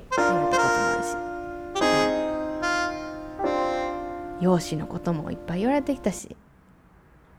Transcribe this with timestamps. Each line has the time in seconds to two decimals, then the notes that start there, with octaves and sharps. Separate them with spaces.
0.12 C5
0.17 D4 F4 A#4
0.52 C5
0.58 A#4
1.75 G4
1.81 C4 D#4 G#4
2.62 F4
3.39 G4
3.44 C4 D4 F4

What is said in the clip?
って言われたこともあるし、ね、容姿のこともいっぱい言われてきたし。